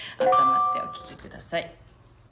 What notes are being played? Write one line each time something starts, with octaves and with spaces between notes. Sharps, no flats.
C5
F#5
D6